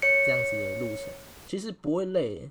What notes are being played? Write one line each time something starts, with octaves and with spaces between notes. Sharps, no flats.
C#5 C#7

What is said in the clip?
这样子的路程，其实不会累。